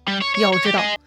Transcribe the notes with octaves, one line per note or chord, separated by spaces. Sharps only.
G3
C#5
C#5
C#5
G4
D#5 G#5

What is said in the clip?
要知道，